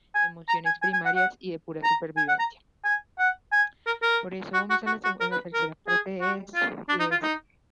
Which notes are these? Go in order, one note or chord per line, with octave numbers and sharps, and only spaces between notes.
G#5
A#5
G#5
G#5
G#5
F#5
F#5
A#5
G#5
F#5
A#5
G#5
F#5
G#5
A#4
A#4
F#4
F#4
F#4
F#4
A#4
B4
A#4
G#4
F#4
F4
D4
D#4
F4
D#4